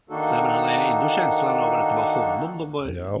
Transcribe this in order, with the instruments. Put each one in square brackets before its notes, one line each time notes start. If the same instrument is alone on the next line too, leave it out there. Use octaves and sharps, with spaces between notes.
[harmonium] D#3 A#3 D4 D#4 F#4 A4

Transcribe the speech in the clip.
Nej, men han hade ändå känslan av att det var honom de var ja.